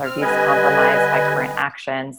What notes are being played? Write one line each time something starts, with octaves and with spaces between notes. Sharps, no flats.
C4 F6
D3 G3 B4 D#5 G#5